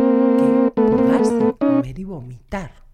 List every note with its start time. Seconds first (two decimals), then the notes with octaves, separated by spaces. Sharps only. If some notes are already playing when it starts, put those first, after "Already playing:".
Already playing: A#3 C4
0.77 A3 B3
0.92 B3
0.98 A#3 C4
1.19 A3 B3
1.30 A#3
1.40 A3 B3
1.61 C#4 D#4